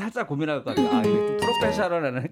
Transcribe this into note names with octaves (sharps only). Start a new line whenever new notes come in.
G#4
G#3
A#5
D#2